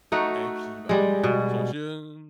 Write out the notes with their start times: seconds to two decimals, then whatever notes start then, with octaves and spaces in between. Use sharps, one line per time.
0.12 A3 D#4 F#4
0.89 G3 G#3
1.23 B2